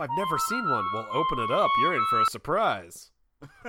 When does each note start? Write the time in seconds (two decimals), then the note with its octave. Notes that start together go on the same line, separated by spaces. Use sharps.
0.09 A#5
0.20 C6
0.35 E6
0.50 F6
0.65 E6
0.79 C#6
1.09 C6
1.38 C#6
1.50 C6
1.63 C#6
1.97 E6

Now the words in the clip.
I've never seen one. Well, open it up. You're in for a surprise.